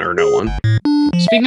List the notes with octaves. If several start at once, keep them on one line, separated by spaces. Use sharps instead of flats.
G#4
G1
A2
D4
F3
E5